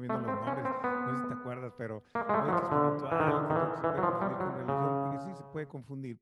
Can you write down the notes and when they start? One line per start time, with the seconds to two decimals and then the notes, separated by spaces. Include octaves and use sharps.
0.10 A3
0.28 C4
0.47 C#4
0.65 C4
0.84 B3
2.15 A#3
2.29 G#3
2.34 A3
2.48 F#3
2.53 F3
2.72 D3
3.12 E3
3.20 D#3
3.28 D3
3.50 D#3
3.56 E3
3.84 E3
3.98 F#3
4.03 F3
4.22 G3
4.40 F#3
4.68 C#3